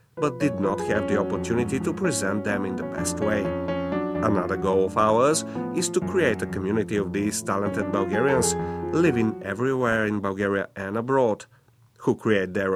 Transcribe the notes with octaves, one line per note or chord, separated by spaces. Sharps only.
F3 B4
F#2 C#5
F3 B4
G#4
F2
C#4
F#3
F2
G#2
F3
G#2 C#4
F#3 C#4
A2 B3
B3
F#3
C#4
F2 D4
F3 C#4
F2 C#4
F3 C#4
F#3 D4
F2 D4
F#3 F4
F#4
F2
D4
G#2
F3
A2 C#4
F3 B3
F3
F#2
F#3
F2
F3
F2
A2
F3
F#2 C#4
D4
F3
F4
F#3 G#4
A4
F2
G#4
F2
F3
F#3 F#4